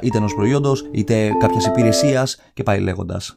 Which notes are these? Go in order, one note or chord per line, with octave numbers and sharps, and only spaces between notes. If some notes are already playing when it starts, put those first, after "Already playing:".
A#5
D4 A4
C4 F4 A4 A5
E5
D5
D5